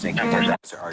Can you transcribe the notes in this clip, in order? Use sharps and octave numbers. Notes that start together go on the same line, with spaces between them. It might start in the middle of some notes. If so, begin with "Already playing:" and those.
A#3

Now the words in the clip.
think you did that?